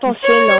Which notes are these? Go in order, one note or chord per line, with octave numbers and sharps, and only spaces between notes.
C#5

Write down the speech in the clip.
pensé, non.